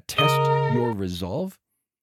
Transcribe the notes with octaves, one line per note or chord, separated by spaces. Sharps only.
C#3 A#4 D#5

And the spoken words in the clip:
test your resolve.